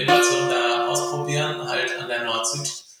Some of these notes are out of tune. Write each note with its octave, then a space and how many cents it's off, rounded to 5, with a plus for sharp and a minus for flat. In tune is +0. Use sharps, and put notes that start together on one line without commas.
F4 +25 D5 -15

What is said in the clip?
Innovation da ausprobieren, halt an der Nord-Süd-